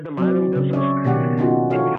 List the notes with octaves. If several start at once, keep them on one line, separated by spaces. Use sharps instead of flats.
F#3 C4 D5
C#3
C#4 C#5 D5 E5
B2 D#3 A#3 G4 D5 F#5
C#4 D#4 F4 F#4
E4 F#4 A4 C#5 F5